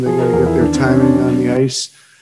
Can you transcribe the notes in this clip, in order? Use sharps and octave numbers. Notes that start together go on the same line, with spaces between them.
F3 G#4
A#4
E2 A#4
E4
D#3 D4
C4
C3 C#4
D4
F#3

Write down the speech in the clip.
They got to get their timing on the ice.